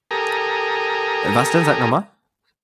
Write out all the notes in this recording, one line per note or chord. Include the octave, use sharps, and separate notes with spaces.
G4 A4 A#4 G#5 A#5 D#6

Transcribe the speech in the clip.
Was denn? Sag nochmal.